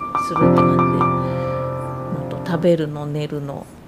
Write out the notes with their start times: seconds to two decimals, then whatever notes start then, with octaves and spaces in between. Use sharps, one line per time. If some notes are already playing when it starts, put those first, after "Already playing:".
Already playing: D6
0.15 D6
0.36 D6
0.41 F2 C3 F3 D4
0.58 D6
0.79 D6
1.01 D6